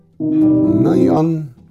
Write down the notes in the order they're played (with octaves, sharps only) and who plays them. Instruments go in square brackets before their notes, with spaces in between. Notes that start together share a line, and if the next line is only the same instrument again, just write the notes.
[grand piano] D#3
G3
E4
C4